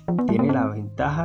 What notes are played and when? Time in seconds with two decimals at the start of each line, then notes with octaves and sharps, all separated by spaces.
0.08 F3
0.18 B3
0.29 G3
0.39 A#3
0.49 C4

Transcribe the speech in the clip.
tiene la ventaja